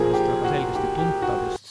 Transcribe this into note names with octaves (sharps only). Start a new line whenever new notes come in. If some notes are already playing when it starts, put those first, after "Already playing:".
Already playing: A#2 F3 G#4 A#4
G4
F#4
G4
G4
F#4